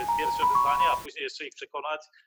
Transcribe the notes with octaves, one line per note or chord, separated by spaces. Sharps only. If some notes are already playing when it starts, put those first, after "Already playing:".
Already playing: G#5
A#5
A#5
B5
C#6
B5
B5